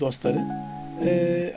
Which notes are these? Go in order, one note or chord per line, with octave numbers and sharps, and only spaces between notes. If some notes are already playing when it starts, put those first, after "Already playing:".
D3 G#3 C#4 E4 F#5
G#5
F#5
C#3 F#3 B3 E4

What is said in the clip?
dostları e,